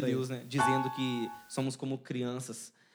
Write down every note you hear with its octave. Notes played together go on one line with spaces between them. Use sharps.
G#5 A5 C#6 F#6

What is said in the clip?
Lewis, né? Dizendo que somos como crianças